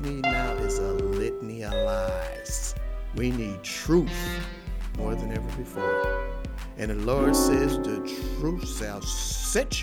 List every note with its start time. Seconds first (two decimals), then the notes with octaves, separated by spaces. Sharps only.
0.24 G2 F5
1.72 C#5
2.36 A6
4.07 F3
4.98 F3 C#4 D5
5.76 G2 B4 C#5
7.17 C4 C#4 D#4 F#4 A4